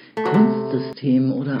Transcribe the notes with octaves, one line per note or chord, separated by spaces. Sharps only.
A3
F#3
C3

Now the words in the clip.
Kunstsystem oder ja.